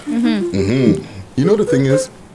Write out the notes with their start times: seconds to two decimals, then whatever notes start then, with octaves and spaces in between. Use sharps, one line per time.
0.06 D4
0.24 D#4
0.40 F4
0.58 G4
0.75 G4
1.43 G#4
1.67 B4
1.90 C5